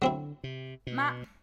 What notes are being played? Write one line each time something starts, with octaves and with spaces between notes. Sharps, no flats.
D3 F#3 C4 E4
C3
B2